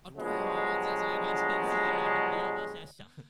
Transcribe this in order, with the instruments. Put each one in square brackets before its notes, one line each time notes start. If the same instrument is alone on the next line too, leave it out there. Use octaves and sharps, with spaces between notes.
[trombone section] G2 B2 D3 F3 F#3 G#3